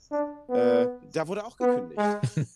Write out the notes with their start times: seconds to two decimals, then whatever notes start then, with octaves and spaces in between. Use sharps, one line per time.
0.11 D4
0.49 B3
1.61 B3
1.97 G#3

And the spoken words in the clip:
äh, da wurde auch gekündigt.